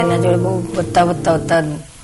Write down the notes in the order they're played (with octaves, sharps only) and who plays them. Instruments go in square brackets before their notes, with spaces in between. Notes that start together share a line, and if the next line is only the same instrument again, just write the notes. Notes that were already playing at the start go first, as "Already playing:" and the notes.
Already playing: [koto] A#3 [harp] E4
[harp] A#2
A3 E4
G2
D3 A3 C4 E4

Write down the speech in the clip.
એના જોડે બહુ વધતા વધતા વધતા